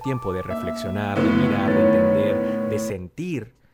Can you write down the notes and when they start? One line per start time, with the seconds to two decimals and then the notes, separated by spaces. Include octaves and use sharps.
0.01 A5 D6
0.50 A#3 E5
1.15 A2 D3 B3
1.68 D#3 C#5 A6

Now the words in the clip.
tiempo de reflexionar, de mirar, de entender, de sentir,